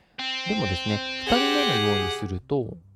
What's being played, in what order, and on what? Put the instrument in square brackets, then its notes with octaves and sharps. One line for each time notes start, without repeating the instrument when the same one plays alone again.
[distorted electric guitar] C4
[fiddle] G4 F#5 [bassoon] G#4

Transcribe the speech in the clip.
でもですね、2人目のようにすると、